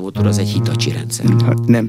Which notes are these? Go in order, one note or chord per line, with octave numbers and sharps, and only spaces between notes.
G#2
A#2
A#2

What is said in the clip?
motor az egy Hitachi rendszer. Hát nem